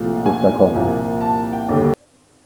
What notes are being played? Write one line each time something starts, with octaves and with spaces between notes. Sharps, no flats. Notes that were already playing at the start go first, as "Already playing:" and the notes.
Already playing: C2 A#2 F3 A3
G#5
C2 A#2 F3 A#3
A5
G5
D#2 D3 G3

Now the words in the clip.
som skal komme'.